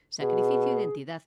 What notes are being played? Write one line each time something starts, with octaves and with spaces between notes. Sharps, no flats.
B2 G#4